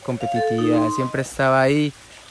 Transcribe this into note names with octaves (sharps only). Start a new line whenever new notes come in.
C#5
F5
A4
D#4
C6
D#5